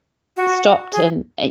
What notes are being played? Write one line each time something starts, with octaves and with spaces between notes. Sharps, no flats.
F#4
G#4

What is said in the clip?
stopped. And